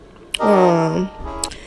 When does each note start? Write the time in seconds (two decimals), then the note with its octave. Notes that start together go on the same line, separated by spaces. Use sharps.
0.39 D4 G4 A#4 D#5
1.24 C#4 E4 G#4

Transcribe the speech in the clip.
um,